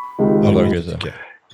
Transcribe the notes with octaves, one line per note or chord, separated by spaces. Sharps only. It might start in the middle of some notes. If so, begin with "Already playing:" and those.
Already playing: B5 C#6
C#2 C3 D#3 G#3